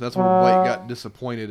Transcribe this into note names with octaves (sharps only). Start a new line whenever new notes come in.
F#3